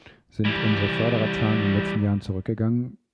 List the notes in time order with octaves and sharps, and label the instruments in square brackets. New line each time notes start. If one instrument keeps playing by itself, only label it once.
[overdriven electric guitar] E3 G3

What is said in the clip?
sind unsere Fördererzahlen in den letzten Jahren zurückgegangen.